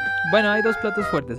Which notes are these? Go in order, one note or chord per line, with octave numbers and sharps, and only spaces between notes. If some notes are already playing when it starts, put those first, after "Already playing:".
Already playing: G5
G#5
F5
D#5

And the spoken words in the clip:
Bueno, hay dos platos fuertes.